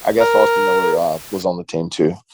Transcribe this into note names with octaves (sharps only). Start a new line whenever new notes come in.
A#4